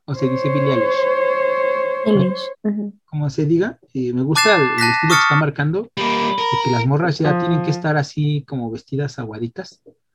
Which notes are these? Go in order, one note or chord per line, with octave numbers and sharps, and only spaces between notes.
C5 C#5
A5 D6 F#6 A6 C7 E7
A5 F#6 A#6 B6
C#6 D#6 F6 A6 C#7
G3 A#3 B5
A#4
F3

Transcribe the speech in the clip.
¿O se dice Billie Eilish? English. Ujú. Como se diga. eh, me gusta el, el estilo que está marcando, de que las morras ya tienen que estar así como vestidas aguaditas.